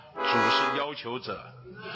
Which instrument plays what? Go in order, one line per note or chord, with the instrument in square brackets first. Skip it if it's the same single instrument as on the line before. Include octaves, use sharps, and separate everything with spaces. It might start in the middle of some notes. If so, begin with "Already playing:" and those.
[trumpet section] A#3 C#4 E4 G4 G#4 B4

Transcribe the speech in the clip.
主是要求者，